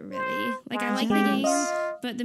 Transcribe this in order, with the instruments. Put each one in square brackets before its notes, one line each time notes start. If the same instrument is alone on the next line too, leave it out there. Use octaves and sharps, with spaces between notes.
[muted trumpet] C5
G#3
[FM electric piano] G#3 [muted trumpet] G4
[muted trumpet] F4 [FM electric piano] D#5 F5